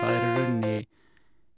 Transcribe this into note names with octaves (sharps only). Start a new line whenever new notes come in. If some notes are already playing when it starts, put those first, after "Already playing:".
Already playing: F4
F3
F3
F3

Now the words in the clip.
Það er raunni